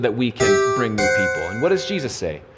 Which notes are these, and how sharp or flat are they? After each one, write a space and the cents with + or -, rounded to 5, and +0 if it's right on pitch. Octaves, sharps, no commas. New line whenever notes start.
G4 +0 E5 -25
C5 +0 F#5 +10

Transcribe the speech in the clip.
that we can bring new people. And what does Jesus say?